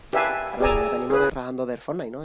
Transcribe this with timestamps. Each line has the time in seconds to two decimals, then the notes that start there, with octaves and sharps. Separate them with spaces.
0.13 G4 B4 E5 F5 G#5 A5
0.60 G4 G#4 D5 G#5 A#5 E6
1.10 G#4 B4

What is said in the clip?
Claro, ya venimos de rajando del Fortnite, ¿no?